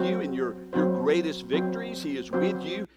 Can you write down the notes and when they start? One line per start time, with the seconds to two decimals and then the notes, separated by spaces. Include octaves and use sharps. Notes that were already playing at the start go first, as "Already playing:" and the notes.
Already playing: F#3 C4 F#4 C5
0.73 F#3 C4 F#4 C5
1.53 F#3 C4 F#4 C5
2.33 F#3 C4 F#4 C5